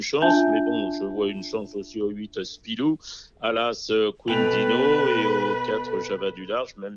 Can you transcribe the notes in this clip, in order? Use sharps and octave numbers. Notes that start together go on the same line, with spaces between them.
D4 F4 E5 G#5 A5 G6
B2 A4 B4 G5 F7